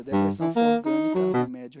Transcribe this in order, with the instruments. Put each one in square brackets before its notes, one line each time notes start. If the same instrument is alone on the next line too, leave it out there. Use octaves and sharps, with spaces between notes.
[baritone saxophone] G2
E3
A#3
D#4
F#3
B2